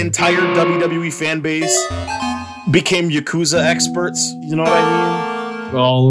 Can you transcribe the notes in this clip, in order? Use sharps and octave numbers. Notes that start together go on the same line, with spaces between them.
F3 C#5
F#4 D5 F5
E5 D#6
F2
G#5 A5 G6
B3 G#5 C6
E3 B3
A3 A#3 E5 F#5 C#6 D6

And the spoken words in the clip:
entire WWE fan base became Yakuza experts. You know what I mean? all